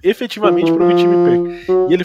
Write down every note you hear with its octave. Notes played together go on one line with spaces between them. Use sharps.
F3
E3
F3
F#3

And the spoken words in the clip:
efetivamente para que o time perca. E ele